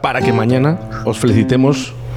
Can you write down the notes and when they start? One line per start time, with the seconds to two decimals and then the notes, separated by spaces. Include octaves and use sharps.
0.21 A#3 G4
0.49 A2
1.28 C3